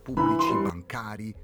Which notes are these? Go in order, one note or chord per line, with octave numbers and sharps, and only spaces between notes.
E3 B5
C6
G3